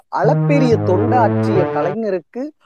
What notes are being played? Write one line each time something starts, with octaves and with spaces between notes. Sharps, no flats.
D#3
G#2
A2
D3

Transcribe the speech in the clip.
அளப்பெரிய தொண்டாற்றிய கலைஞருக்கு